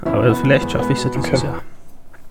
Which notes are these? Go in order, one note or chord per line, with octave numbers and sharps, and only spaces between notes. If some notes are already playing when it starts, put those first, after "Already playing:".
E2 C#4 E4
E2
B3
G#3
B3
E2
A#3
G#3 B3
B2
E2
E2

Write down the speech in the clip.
Aber vielleicht schaffe ich es ja dieses Okay. Jahr.